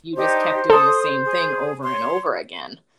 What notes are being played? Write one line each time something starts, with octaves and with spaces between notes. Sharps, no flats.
D4 D#4 G4 C5
A4 C6 D#6
G#4
C#5 C6